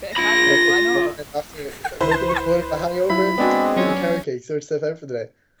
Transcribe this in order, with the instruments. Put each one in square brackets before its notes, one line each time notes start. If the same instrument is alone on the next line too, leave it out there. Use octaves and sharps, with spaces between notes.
[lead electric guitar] F4 B5 [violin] A#6
[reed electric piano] C#2 E4 [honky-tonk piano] B4 C5
[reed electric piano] F#3 E4 F4 [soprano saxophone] B5
[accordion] G#3 C4 [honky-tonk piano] B3 D4 F#4 [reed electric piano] C5
[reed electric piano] F#3 [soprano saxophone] C#4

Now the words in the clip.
Bit of carrot cake. Why not? After, make up the morning with a hangover, bit of carrot cake, sort yourself out for the day.